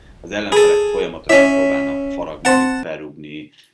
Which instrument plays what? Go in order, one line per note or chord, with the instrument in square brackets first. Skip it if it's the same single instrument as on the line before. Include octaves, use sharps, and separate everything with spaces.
[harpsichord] G#4 A4 [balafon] B5
[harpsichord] C#4 E5 [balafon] E4 C#5 D#5
[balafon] C4 C5 C6 [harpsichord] F#5 A5